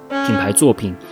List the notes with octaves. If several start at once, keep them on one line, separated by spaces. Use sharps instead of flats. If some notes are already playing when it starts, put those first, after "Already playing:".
C#4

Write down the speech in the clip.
品牌作品